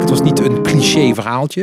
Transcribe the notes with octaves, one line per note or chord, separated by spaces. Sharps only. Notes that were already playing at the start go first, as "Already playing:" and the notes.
Already playing: F3 A3
C#3
C#3
G#3
D#3
G#1
G3
D#4